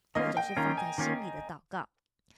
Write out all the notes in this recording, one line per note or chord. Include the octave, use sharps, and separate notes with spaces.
D#3 A#3 C#4 F4 D#5
G5
D#3 A#3 C#4 F4 A#5
G#5
D#3 A#3 C#4 F4